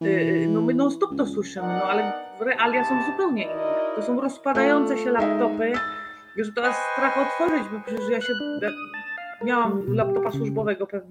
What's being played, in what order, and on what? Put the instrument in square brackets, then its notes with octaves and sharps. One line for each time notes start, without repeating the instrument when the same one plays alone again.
[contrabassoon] E3
C#2
[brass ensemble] B3 D4 D#4 A#4 D5 F#5
G#2 C3 B3 G4 A5
D#4 E4 F#4 A#4 D5 D#5
[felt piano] A3 F4
G#3 D#4 E5
E6 A6
[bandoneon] B4 C5 D#5 G5 G#5 C#6
[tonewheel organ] B4
F#6
D4
D#6
A5
F5
A#4
G3
B2
G4
C#3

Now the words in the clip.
No my non-stop to słyszymy, no ale realia są zupełnie inne. To są rozpadające się laptopy, to aż strach otworzyć, bo przecież ja się miałam laptopa służbowego